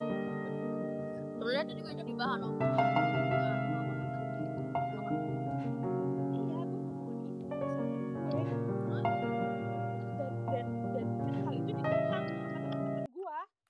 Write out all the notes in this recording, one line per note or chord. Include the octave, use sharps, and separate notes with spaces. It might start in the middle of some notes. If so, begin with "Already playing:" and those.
Already playing: D3 A#3 D#5
G3
D3
D3
A#3
G3
D3
D3
A#3
G3
D3
D3
A#3
G3
D3
C3 E5
G#3 F5
D#3 F5
C3 E5
C3 E5
G#3
D#3
C3
C3
G#3
D#3
C3
C3 F5
G#3
D#3
C3
C#3
A#3
F#3
C#3
C#3
A#3
F#3
C#3
C#3
A#3
F#3
C#3
D5
C#3 C#5
A#3
F#3
C#3
A#2
A#3
G3
A#2
A#2 F5
A#3
G3
A#2
A#2
A#3
G3
A#2
A#2 F5
A#3
G3
A#2
C#3
G3
E3
C#3
D#5
C#3 E5
G3
E3
C#3
C#3
G3